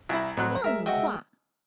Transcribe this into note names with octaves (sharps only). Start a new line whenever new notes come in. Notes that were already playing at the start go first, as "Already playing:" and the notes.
C2 E4 G#5 A#5
F2 A2 F#3 C4 F#6
G#3 A#4 E5
F#4 D#5 E5 G5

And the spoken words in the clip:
：“梦话，